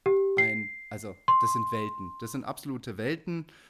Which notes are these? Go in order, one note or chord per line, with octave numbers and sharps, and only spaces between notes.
G4
C7
C6